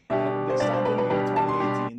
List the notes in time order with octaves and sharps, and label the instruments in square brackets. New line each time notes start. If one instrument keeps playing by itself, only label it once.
[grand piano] B2 G3 D4 G4 [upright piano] E5
[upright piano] C5
[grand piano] B2 G3 D4 G4 [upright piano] D5
[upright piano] C5
B4
B4
[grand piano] B2 G3 D4 G4 [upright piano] B4
[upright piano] A5
C6
[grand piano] B2 G3 D4 G4